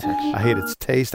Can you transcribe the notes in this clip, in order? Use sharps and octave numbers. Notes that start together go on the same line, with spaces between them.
D4 G#5
D4
A#3 F6